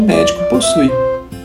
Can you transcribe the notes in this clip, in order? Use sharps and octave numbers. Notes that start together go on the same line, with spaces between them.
D5
D5
E5
C5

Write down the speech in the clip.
médico possui.